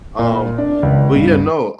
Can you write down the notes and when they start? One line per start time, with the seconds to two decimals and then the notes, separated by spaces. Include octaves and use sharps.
0.19 A#2
0.58 D4
0.83 C#2
1.16 G2